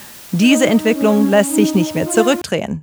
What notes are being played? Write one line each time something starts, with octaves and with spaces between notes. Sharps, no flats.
D#4
C#4
D#4
F4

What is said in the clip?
Diese Entwicklung lässt sich nicht mehr zurückdrehen,